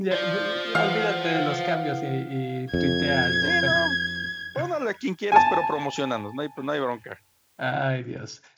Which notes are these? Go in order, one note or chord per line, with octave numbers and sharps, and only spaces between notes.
F3 D5
E3 F5 F#5
F2 G#6
G#5 A5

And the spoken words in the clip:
olvídate de los cambios y, tuitea algo. Sí, no. Póngale a quien quieras, pero promocionanos, no hay, no hay bronca. Ay, Dios.